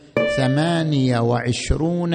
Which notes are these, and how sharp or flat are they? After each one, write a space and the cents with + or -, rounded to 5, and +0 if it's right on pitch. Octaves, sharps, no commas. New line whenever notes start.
D5 +0